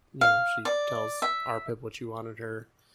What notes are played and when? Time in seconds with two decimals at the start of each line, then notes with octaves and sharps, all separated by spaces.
0.21 F5
0.65 D5
1.22 E5